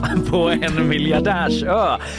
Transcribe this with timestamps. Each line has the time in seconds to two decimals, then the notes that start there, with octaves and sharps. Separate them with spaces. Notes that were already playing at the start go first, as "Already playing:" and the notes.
Already playing: A#3
0.11 D#4 F#4
0.27 A#3
0.45 D#4 F#4
0.61 F#3
0.78 B3 E4 B4
0.96 F#3
1.13 B3 E4 B4
1.30 F#3
1.46 A#3 D#4 A#4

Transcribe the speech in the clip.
på en miljardärsö.